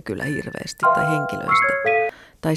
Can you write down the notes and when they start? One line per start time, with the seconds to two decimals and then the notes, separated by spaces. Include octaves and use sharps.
0.22 A6
0.83 B4 E5 F5 G5 C6 F6
1.48 C#6 E6 F6 C7 C#7
1.62 C#5 G#6
1.85 A4 F5 B6 D#7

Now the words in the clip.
kyllä hirveästi tai henkilöistä. Tai